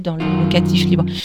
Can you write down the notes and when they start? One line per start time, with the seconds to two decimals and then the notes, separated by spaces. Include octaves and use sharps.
0.20 F#2 D#3 F4